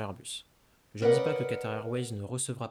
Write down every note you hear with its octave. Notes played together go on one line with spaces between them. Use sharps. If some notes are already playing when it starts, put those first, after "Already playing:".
A#4 B4 D5 D#5 F#5